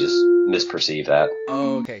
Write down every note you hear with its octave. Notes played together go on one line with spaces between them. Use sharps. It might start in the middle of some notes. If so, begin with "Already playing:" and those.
Already playing: F4
A4
C#4
A#3